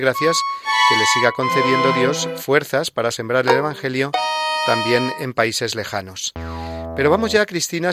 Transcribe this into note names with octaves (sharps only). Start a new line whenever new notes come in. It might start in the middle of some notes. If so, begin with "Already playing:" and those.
C#6
A5 B5 C#6
E3 C4 B4 C6
G3 A#4
D#5 F#5 A#5
E2